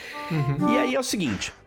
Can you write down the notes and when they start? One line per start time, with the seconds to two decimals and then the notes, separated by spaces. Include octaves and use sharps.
0.13 D4
0.36 F4
0.59 D4 G4